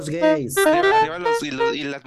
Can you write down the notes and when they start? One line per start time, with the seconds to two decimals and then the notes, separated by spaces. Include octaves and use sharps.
0.22 D#4
0.57 G4
0.66 D#4
0.75 F4
0.83 G4
0.91 A4
1.25 A#4
1.60 A#4